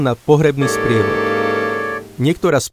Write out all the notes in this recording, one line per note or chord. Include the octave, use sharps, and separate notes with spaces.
G#2 C#3 E3 A#3 G4 A4 C#5 D5